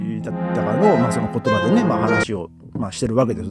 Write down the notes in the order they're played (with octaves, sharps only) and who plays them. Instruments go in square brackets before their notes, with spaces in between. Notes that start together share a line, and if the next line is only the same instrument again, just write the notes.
[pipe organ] F3 G#3 C4
[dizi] E5
[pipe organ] A2 F3 G#3 [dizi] C5
[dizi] A#4